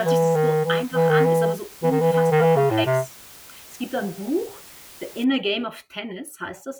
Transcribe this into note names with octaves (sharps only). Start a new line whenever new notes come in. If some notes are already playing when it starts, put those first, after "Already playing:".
E3
D#3
E3
E3
D#3
E3
E3
D#3
E3
E3
D#3
E3
C#3
A2
C3